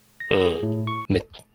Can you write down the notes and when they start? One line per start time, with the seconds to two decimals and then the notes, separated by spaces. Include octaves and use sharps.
0.20 A#6
0.45 G#4
0.63 A2
0.87 C#6